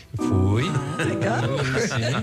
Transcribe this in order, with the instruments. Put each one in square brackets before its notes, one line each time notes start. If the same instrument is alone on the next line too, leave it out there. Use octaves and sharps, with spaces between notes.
[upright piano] B2 F#3 B3 D#4 D6
D#6
A2 E3 G3